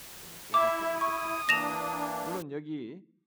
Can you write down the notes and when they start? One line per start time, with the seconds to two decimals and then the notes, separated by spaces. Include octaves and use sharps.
0.54 E4 E5 D6
1.01 C#6 D#6
1.49 E3 A#3 D4 A#6 E7 F7